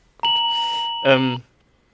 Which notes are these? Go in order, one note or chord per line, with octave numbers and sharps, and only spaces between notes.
A#5 F#7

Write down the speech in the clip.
Gut. Ähm,